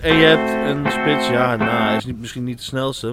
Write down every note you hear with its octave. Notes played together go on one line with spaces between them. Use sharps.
A3 C4 F#4 A4 C5
A3 C4 F#4 A4 C5
A3 C4 F#4 A4 C5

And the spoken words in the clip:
En je hebt een spits. Ja, nou, hij is niet, misschien niet de snelste.